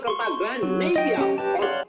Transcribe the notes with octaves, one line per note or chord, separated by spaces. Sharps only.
C6 C#6
F#3
D#5 G5
C#4 G4
G4 B4 A5
C#5 D5 F5 F#5 C6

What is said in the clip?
करता ग्रहण नहीं किया और